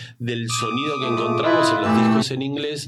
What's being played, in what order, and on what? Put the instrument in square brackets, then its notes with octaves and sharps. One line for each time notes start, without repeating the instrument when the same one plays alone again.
[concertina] D6 D#6
[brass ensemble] G#3 A3 F4
[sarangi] E4 [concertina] F4 B4 [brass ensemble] D#5
[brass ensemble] A#2 [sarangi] E3 [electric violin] A3 [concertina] G4 E6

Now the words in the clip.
del sonido que encontramos en los discos en inglés.